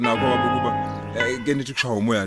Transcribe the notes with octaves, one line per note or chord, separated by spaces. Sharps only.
A4
G#1 G2 D#3 G#3 C4 G#4
B4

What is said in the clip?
nakho baba ukuba eh, ke nithi kushaya umoya